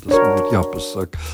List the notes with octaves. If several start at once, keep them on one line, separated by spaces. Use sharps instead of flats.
D4 F#4 A#4 C#5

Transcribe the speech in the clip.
tas būtu jāpasaka.